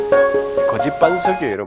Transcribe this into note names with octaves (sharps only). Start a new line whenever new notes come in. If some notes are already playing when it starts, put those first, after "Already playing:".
Already playing: G#4
C#5
G#4
C#5
F5
F5
G#5